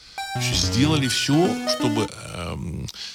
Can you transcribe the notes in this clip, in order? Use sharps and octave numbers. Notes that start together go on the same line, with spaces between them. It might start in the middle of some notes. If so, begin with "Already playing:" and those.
G5
B2
A#1
F#2
B2
F#6
D#3
B3
D#5
D4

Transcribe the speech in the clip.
Сделали все, чтобы эм,